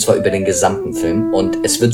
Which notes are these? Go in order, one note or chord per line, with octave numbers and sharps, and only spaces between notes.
D5
E5
D5
C5
A4
G4
F#4
E4
D4
E4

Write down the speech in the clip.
zwar über den gesamten Film. Und es wird